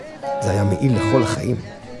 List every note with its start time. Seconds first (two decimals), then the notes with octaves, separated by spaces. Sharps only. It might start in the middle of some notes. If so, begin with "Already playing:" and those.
0.23 C#5 F5 G#5
0.93 E4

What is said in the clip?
זה היה מעיל לכל החיים.